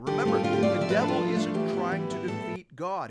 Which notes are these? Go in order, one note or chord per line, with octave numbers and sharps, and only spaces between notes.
D3 G4
A3 C4 F4
D3 F4
G4
A3 C4 F4 D5
F3 E5
B4
A3 D4 A4
F4
F3
A3 D4
E3 G4
B3 E4
E3
B3 E4
A2 A4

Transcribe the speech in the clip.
Remember, the devil isn't trying to defeat God.